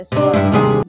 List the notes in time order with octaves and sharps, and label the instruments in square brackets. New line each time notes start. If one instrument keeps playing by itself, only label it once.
[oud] C3 D4
G2 E4
D#2 C3 G#4